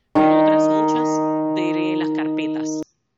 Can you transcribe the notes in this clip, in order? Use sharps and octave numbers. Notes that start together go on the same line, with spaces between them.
D#3 D#4 A#4 D#5